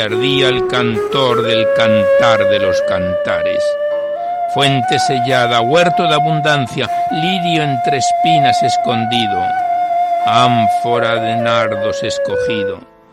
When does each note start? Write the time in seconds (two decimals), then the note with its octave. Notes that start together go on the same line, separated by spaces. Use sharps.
0.09 F#4
0.77 G#4
0.94 G#4
1.10 A4
1.28 A4
1.44 C#5
2.80 D5
4.16 F5
4.84 F#5
5.06 F5
5.29 F5
6.87 F5
7.10 F#5
7.32 F5
8.91 F#5
9.59 F5
10.95 C#5
11.17 F5
11.40 D5
11.62 C#5
12.30 B4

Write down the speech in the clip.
ardía el cantor del cantar de los cantares? fuente sellada, huerto de abundancia, lirio entre espinas escondido, ánfora de nardos escogido,